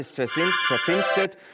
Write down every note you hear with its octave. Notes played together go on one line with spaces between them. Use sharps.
C6 D6 F6 F#6 G#6 A6
C5 D5 E5 G5